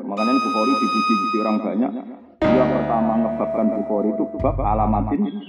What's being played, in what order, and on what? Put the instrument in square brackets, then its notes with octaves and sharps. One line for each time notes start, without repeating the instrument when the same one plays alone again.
[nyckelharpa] D#6
[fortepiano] D2 D#4 [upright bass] G3 [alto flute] F#4
[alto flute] E5
[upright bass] F#1 G#2